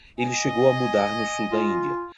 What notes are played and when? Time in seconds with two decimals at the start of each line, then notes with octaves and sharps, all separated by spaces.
0.18 D#5 G#5
1.52 F4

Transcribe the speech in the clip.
ele chegou a mudar no sul da Índia,